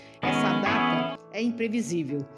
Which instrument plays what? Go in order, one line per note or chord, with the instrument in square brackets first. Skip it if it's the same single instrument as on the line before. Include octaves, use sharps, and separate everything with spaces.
[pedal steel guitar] D#3 G#3 B3 [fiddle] C#4
[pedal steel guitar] E3 B3 E4 G#4 C#5 [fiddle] C#4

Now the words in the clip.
Essa data é imprevisível.